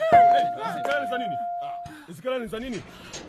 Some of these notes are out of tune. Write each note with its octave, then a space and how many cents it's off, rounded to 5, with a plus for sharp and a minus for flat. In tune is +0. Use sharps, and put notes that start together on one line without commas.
F5 +0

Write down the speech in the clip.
Hizi kelele za nini? Hizi kelele za nini?